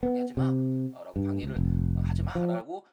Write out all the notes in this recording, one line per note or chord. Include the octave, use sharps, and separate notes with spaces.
B3
C3
G2
C#2
F1
F3